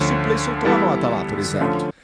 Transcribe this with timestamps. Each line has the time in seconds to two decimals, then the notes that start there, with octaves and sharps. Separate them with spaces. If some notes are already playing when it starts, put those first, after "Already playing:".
Already playing: D2 D3 F3 A3 C#4
0.64 E3 G3 B3 E4 A4
1.61 D3 F3 A3 C#4 F4